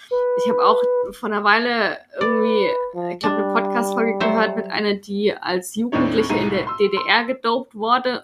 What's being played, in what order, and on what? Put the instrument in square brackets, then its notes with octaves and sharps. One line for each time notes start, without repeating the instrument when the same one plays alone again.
[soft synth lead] B4
[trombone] B4 [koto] D5
[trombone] F3
[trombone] G3 [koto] D4
[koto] F#3 C5 E5
[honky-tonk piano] D#2 A2 C4 D4 D#4 C#5
C2 A2 G#3 D#4 A#5 D#7
C6 E6
C6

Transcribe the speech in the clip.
ich habe auch vor einer Weile irgendwie, ich glaube, eine Podcast-Folge gehört mit einer, die als Jugendliche in der DDR gedopt wurde,